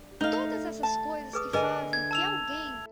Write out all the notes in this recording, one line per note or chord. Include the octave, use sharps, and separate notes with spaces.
A3 D#4 F5
A5
G#4 B4 D#6
D3 G#4 A#4 B4 D5 D#5 G#5
G#6
A5 E6 F7